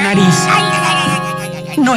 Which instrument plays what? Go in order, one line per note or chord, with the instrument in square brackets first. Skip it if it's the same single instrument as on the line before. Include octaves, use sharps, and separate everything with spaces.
[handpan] C#3 E3 F#3 [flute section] F4 F#5 [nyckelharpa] D#5 G#5 [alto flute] C#6